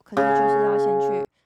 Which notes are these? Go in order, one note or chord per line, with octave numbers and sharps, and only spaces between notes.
C#3